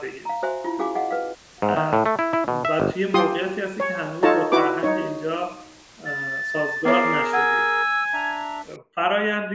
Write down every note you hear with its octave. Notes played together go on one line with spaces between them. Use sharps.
F5 A#5
F#4 C5 E5 G#5 C6
E4 F4
C#4 F#4 G#4 F5 G#5 D6
G#4 D#5 F5 F#5
B4 F5
G#2
D#3
A2
A3
E4
E4
B2
E5
G1
F4 G4 C6 D#6
C#5
D#4 F4 A4 C#5 A5 A#5
E4 F#4 B4 D6
D#4 C#5
A6
B3 G#4 A#4 C#5 D5 C7
F#5 G#5 E6
D4 E5 A#5